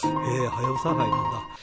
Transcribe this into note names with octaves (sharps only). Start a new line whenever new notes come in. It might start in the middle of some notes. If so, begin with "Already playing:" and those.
D#3 C4 D#4 A#5
C6
A#5
C6
A#5
C6
A#5
D#3 C4 D#4 C6
A#5
C6
A#5